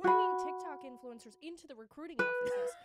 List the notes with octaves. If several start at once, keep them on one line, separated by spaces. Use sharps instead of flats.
F#4 B5
B4